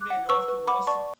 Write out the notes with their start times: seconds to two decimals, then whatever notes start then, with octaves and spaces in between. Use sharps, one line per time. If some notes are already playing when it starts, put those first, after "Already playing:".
Already playing: D6 F#6
0.10 F#5
0.29 B4 C#6 E6
0.48 B4
0.67 F#5 B5 D6
0.87 D5 A5 C#6